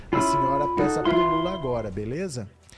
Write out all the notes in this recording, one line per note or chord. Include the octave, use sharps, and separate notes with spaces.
C#4 E4 F4 B5 E6
D#4 F#4 A4
E4 F4 B4 C6